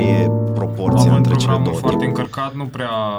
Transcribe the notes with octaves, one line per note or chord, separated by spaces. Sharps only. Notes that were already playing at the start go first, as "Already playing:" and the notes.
Already playing: A2 F3 A#3 D4 F#4
B2 F#3 A3 C4
D#3 G#3 B3 E4 A4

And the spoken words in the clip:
e proporția Având între cele programul două foarte tipuri? încărcat, nu prea,